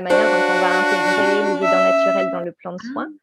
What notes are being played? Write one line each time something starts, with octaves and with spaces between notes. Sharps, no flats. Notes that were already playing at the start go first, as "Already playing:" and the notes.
D4 F#4 C5 C#5 F5
C#4
E5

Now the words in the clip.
manière dont on va intégrer les aidants naturels dans le plan de soins.